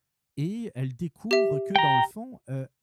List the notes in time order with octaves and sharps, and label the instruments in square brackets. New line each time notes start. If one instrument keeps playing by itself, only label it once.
[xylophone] G4 E5
[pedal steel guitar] G5 A#5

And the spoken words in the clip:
Et elle découvre que dans le fond, euh,